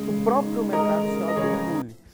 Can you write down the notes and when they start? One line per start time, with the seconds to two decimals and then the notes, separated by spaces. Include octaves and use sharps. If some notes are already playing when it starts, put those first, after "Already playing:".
Already playing: C#3 G#3
0.10 C#3
0.42 D#4
0.73 G#3 A#4 D#5
1.05 C#3
1.28 D#5
1.36 C#3 G#4 C#5